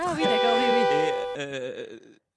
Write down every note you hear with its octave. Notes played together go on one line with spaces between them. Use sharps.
G4 B4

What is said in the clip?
Ah oui, d'accord, oui oui. Et euh,